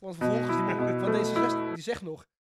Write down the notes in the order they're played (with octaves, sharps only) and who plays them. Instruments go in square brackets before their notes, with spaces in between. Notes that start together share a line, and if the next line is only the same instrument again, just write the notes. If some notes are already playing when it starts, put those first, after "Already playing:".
[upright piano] B2
E4
B2
A3
E4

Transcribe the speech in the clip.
Want vervolgens die man van D66, die zegt nog...